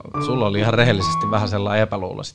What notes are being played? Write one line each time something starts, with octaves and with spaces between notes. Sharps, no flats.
D3 D6
D3
E4
E3
E3 C#6
B3
B3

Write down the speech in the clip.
sulla oli ihan rehellisesti vähän sellainen epäluulo.